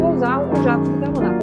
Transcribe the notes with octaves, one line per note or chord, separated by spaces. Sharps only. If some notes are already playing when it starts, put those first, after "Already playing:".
Already playing: F2 C3 F3 G#3 C4
F#2 D#3 G#3 C#4
F#3 A#3 D4 F4